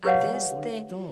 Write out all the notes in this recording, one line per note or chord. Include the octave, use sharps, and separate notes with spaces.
G4 B4 C#5 F5 F#5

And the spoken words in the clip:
ante este